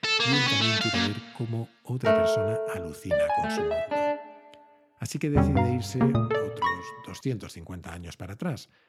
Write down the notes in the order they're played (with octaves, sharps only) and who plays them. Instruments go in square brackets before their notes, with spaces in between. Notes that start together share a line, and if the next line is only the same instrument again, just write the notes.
[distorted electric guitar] A4
A#3
B3
C#4
A3
F5
A#2
[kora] A3 A#4
[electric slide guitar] D5
G#5
A3
G#4
E5
D4
[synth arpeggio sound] E2 B2 D3 G3 C4 C#4
G2 F5 A#5
C#3 A#3
A#2 A3 D#6
A4 D5
B5 C#6 A#6